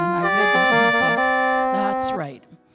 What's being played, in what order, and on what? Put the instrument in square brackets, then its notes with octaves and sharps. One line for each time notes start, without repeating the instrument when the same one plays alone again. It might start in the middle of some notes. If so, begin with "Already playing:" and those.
Already playing: [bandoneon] F4
[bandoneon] G4 [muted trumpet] D5
[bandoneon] G#4
C4
A#3
A#3
C4
A#3
[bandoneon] C4 [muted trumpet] D5